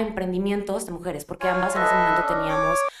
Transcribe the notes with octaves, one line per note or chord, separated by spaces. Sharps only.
F4 C#5 G#5
A4 B4 D#5 E5
C#4 D4
C#5 D6